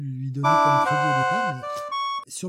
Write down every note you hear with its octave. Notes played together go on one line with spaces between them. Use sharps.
D4 E4 D6
C5 F#5
D5
C#6